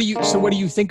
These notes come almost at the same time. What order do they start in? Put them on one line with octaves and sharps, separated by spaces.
A#3 D3 G#3